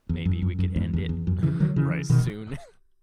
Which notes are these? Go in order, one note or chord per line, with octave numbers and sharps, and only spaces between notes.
E2
F#2
F#2
F#2
E2 G#2
E2
E2
F#2
C#3 E3
D#3 F#3
C#3 E3
B2 D#3